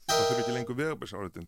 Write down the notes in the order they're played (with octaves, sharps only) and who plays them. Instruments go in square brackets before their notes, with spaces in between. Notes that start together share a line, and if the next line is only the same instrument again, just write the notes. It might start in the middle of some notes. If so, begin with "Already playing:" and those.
[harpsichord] A#4 D#5 E5 G5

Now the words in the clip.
það þurfi ekki lengur vegabæsáriðin